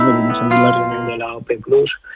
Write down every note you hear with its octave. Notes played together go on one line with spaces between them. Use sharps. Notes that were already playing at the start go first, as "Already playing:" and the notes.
Already playing: D#4 E4 E5
A2
B3
F#3 F4 F5
B2
A#3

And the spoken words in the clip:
¿no? Vimos ayer la reunión de la OPEP Plus